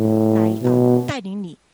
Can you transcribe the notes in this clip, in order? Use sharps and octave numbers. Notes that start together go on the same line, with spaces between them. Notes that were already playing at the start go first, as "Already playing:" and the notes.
Already playing: A2
B2